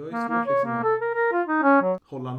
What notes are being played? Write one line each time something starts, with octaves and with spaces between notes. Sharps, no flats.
A#3
A#3
C#5
A#3
A4
A#4
A#4
F4
D#4
C#4
F#3